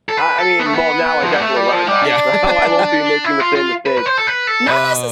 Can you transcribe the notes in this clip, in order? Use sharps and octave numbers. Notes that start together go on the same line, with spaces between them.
A4
B4
A4
B3
A3
B3
F3
G3
A3
G3
F3
G3
D4
E4
F4
F4
B4
B4
C5
A4
B4
A4
B4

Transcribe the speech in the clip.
I, I mean, well, now I definitely learned that, Yeah. so I won't be making the same mistake. Not Oh, yeah.